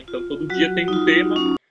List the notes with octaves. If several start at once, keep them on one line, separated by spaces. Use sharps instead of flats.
F4
F#3 F#4
D#4
F4
C#4